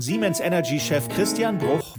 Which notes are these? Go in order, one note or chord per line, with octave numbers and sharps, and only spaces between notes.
E4 F4
A#2
D3 G#3 A3 C4 D#4
D#3
C#3 E4 F4 G#4 A4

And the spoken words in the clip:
Siemens Energy-Chef Christian Bruch